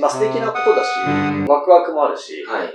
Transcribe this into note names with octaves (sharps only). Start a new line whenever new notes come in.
C3
F#5 D#6
G2 D3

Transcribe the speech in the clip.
まあ素敵なことだし、うんワクワクもあるし、はい。